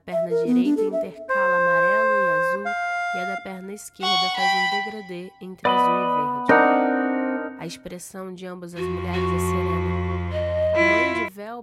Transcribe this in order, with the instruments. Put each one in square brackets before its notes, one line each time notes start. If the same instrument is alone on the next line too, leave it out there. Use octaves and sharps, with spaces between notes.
[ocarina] E5
A#4
B3
D4
A4
E5
[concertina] C5
F5
[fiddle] F#5 C#6
G5 B5
[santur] B3 [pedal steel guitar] D5 D#5 B5
[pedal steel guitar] C4 F#5 [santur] D4 D#4 A#4
[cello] F2 F3 [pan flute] F#4
[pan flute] F#4
D#5
[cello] E4 F4